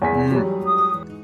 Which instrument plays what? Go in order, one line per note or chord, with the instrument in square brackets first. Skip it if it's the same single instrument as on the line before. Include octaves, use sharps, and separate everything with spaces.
[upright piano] E2 G#5 B6
F#3 G3
[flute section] D#6